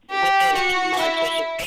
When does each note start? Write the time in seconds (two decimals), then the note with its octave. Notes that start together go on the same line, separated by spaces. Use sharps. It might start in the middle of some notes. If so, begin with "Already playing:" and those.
0.11 G4
0.55 F#4
1.00 E4